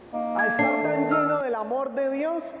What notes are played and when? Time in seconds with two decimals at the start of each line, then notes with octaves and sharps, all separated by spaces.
0.13 A#3 D#4
0.39 G#6
0.59 A3 D4 C7
0.83 D#3
1.11 E6 F6